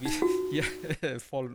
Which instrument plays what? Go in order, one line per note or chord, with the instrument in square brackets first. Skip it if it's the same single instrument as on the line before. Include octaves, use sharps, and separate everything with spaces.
[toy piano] D#4
[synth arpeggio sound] F4 [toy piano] F#4